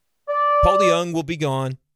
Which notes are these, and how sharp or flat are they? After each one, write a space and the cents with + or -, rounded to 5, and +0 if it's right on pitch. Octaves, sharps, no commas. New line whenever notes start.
D5 -10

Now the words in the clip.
Paul DeJong will be gone.